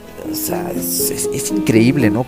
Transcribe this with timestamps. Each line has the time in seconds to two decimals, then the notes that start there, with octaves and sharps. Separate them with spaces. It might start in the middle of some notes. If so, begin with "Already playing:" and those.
0.24 D#4
0.49 F3
0.74 C4
0.99 G#4
1.24 G#4
1.49 D#4
1.75 F3
2.00 D#4